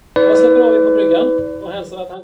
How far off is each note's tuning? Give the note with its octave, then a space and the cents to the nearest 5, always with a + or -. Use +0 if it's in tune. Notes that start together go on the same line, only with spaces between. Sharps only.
E4 -40 B4 +30 D5 -25